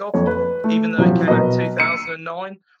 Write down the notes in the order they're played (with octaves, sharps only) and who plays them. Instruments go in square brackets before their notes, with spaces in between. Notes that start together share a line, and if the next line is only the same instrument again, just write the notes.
[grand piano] F2 C#5
B4
A3
A2 C3 F3 F#3
B2 F#3 A#4 B4 D#5 A5
E6 C#7 D#7